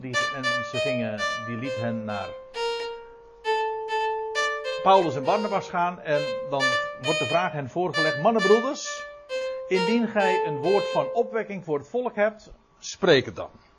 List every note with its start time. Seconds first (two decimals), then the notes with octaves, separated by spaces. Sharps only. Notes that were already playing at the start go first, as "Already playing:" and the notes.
0.14 D5
0.44 D5
0.74 D#5
1.19 D5
1.65 C5
2.10 C5
2.54 A#4
3.45 A4
3.89 A4
4.35 D5
4.64 C5
4.94 C5
5.25 A#4
6.15 C5
6.60 D5
7.04 D#5
7.94 D5
8.39 D5
8.85 D5
9.30 C5
9.75 A#4
10.20 A4
10.65 C5